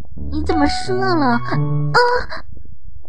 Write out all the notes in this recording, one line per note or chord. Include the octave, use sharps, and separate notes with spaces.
D2
F#5
B2
C#6
D3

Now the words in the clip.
你怎么射了？”啊！